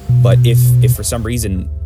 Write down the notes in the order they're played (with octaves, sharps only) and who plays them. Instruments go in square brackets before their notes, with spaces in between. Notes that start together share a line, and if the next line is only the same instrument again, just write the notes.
[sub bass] B2